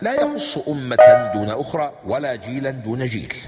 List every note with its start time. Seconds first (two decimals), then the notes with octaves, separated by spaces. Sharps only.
0.17 D4
0.99 D#5 F#5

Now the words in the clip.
لا يخص أمة دون أخرى ولا جيلا دون جيل.